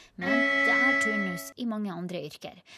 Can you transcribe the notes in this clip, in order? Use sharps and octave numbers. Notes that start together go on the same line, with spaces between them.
C#4 E5